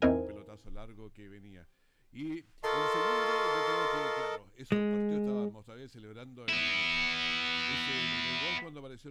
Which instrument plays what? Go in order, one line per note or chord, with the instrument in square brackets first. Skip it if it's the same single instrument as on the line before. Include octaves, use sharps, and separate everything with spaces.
[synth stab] E2 C4 D#4 E4 A#4 G#5
[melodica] F4 C6 [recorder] A4 [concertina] A#4 D#5 A5 [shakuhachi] C#6
[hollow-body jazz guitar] G#3
[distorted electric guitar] B3 E4